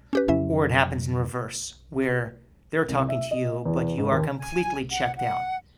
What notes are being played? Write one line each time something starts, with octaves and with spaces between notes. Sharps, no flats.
C#4 G4 B4
F2 C#3 F#3 C#4 E4 E5
C2
E5
D#5
E2
G#2
D#2
G#5
F#5
F#5